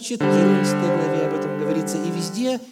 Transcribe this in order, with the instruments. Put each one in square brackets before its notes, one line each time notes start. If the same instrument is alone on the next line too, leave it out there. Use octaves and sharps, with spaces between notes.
[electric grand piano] D3 G3 [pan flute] C5